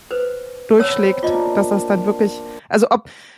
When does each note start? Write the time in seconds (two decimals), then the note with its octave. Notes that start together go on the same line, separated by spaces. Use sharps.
0.11 B4 C5
0.79 B3 C4 C#5 A5 E6
1.23 A#3 D4 F4 D#5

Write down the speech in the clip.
durchschlägt, dass das dann wirklich, also ob